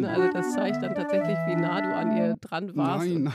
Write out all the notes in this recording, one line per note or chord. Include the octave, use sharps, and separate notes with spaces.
E4
D4 F#4
F#4
B3
D5
D3 E5
E5
D4 D5
D5
E3 E5
D4
D4
A3
D5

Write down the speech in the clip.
Mhm. Also das zeigt dann tatsächlich, wie nah du an ihr dran warst nein, und nein,